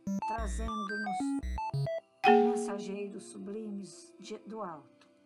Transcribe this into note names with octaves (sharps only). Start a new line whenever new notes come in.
G3
A5
A#1
D6
G6
F#5
C#4
B1
A5
C#3
E5
A#3 G#4 F#5 G5